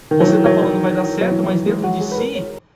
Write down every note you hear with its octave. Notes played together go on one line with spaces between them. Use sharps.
D#3
F#3
E3
F#3
F#3
F#3
E3
E3
F#3
G#3
F#4
G#4
B4
A#4
C#5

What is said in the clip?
Você está falando vai dar certo, mas dentro de si